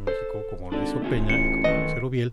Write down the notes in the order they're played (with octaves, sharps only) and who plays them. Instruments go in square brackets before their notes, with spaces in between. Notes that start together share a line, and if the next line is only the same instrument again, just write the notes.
[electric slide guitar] A4 [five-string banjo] C5
[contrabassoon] G#1 [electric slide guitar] D4 A4 D5
[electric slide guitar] A3 C#4 F4
[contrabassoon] A1 [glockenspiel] C#7
[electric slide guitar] D#3 A4 B4 [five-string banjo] D#5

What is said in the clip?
México, como lo hizo Peña y como lo hizo